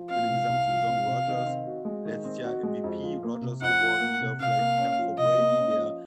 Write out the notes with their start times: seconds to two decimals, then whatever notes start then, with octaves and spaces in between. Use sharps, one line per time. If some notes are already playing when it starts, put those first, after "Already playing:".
Already playing: F3
0.09 C4 F5
0.28 C3
0.49 C2
0.68 F3
0.88 C4
1.07 C3
1.27 D#3
1.46 C4
1.66 F#4
1.85 G#3
2.05 D#3
2.24 C4
2.44 F#4
2.63 G#3
2.84 F2
3.03 F3
3.23 A#3
3.41 C3
3.61 F2 F#5
3.81 F3
4.00 A#3
4.20 C3
4.40 C3 F5
4.59 A#3
4.78 C#4
4.99 F3
5.17 C3 D#5
5.37 A#3
5.57 C#4
5.76 F3